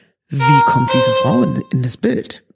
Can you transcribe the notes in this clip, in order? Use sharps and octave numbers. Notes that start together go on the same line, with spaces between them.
A#4
C5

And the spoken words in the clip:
wie kommt diese Frau in, in das Bild?